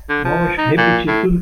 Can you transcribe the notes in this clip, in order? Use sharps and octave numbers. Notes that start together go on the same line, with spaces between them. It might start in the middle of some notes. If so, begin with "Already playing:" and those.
D3
F3
D#4
A#2
A2